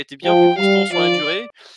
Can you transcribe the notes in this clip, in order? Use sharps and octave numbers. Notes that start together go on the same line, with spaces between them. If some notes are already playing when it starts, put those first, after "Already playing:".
F3 G5
G3 F5
F3 D5